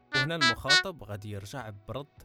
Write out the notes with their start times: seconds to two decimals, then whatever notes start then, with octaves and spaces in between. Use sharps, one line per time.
0.14 D4
0.41 E4
0.69 F#4